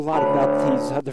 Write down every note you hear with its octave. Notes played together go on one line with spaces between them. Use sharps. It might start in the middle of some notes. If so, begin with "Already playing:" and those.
D2 C#5 A5 B5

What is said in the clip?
lot about these other